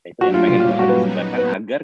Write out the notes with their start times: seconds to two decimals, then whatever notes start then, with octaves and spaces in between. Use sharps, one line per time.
0.21 F#3 A3 D4 F#4 G4
0.34 F4
0.47 F4
0.60 A#2 G3 A#3 C#4 F4
0.70 F4
0.79 F#4
0.89 B4
0.99 F#3 B3 D#4 F#4
1.38 B4